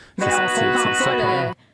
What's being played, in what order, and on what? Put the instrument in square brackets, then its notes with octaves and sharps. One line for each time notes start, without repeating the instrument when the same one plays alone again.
[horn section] F#3 B3 D#4 F#4 B4